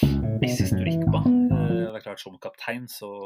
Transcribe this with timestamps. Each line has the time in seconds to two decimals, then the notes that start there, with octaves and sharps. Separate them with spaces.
0.02 C#2
0.22 A2
0.42 B2
0.60 F#2
0.72 F#2
0.86 E3
1.06 G#1
1.26 B3
1.50 G#1
1.70 F3